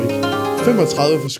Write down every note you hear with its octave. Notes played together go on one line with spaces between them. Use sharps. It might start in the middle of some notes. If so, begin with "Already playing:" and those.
Already playing: G#2 G#3 C#4
D#4
F4
G4
G#4
D#3 G3 C4 D#4 C5
C5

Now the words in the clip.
ikke 35